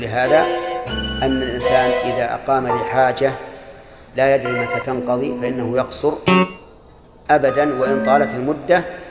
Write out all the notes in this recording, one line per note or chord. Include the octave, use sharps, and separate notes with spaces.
F4 B4 C5 F#5
C2 A3 F#6
B4 C5 D#5 E5 F#5
A#4 A5 D6
B4 F5 C6
B3
F#3 C#4 G4
D#6
A3 C5 C#5 G6
B6